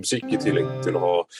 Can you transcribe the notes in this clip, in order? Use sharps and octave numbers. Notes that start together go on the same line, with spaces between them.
C4
D3
D4
C3